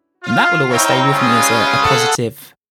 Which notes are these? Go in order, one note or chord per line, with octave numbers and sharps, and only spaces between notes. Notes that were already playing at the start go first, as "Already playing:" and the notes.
F4 F5
C4 D#4 E4 C#5 G5 A#5
G3 G#3 C#4 F4 B4 D#6
G#4 A4 F#5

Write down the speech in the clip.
And that will always stay with me as a, a positive